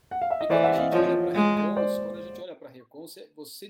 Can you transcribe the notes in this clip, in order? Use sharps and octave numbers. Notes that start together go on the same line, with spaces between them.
F#5
F5
E5
D#5
E3 C5 D5
E5 F#5
D#5 F5
F3 C#5 D#5
G#3
C5 D5